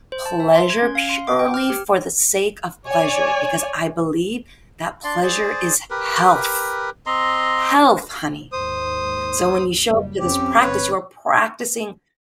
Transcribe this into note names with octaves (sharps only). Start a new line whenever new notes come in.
C5
A5
E5
C6
G#6
C#4
F5
C6
D6
G5
F6
G4
C#5 D5 G#5
D4 D5 C6
G#4 C5 D5
G4 A#4 B4
C4 D#5 A#5 C6
D#2 G#2 C5 D#6
F#1 G3
F2 C4 C#4 G4
G1 B4 C#5